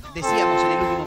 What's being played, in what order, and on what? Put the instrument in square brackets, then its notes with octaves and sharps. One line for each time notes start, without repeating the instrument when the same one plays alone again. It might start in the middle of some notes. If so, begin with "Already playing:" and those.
[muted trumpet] C4 [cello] F4 A4